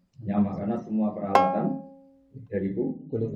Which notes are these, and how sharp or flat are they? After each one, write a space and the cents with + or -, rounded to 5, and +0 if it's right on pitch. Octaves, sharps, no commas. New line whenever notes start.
C#4 -35